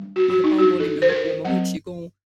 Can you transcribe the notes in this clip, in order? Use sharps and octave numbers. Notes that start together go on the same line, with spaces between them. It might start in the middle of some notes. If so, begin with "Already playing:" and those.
Already playing: G3 D4
F#4
F#4
D#4
G3 D4 F#4
A4
C5
A#4
C5
F#3 C4 F#5